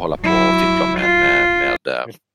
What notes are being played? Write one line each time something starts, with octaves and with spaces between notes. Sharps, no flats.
F#3 E4
F4